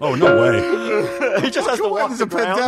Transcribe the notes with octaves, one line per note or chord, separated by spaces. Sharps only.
F4 C#5 F6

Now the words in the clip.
Oh no way! he just has to walk There's the a ground.